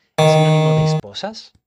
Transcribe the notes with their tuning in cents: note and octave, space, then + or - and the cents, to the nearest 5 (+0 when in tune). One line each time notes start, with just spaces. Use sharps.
D#3 +5